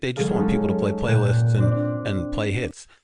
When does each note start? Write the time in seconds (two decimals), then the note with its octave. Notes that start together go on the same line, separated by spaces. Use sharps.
0.16 F#3 G#3 G#4 A4 F5
0.36 G#3 C#4 D#4 A4
1.07 A#2 G5 F#6 D7
1.58 C4 D4 D5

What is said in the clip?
They just want people to play playlists and and play hits.